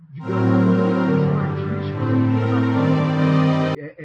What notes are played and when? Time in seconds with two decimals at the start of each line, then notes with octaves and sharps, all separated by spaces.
0.18 A2 F#3 C4 A#4
1.03 G2 D3 G3
1.86 A2 A3 C4
2.28 A#4
2.70 G2 D#3 G3 C4 D5
3.12 D#5